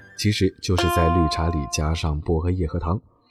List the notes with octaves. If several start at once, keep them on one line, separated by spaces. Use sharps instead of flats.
F4